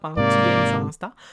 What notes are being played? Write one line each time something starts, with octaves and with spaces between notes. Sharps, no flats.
G#2 C3 A#3 D5